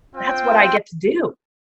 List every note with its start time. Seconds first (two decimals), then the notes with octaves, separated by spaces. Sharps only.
0.14 C4 F4 C5 G5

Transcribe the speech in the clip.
that's what i get to do